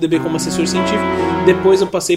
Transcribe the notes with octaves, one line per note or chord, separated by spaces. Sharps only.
F2 C3 F#3
C#4 E4
E3 A#4